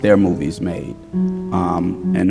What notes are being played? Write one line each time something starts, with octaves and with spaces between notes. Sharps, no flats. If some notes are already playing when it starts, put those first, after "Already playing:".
Already playing: C3
G#3
E4
F#3
C#4
F#3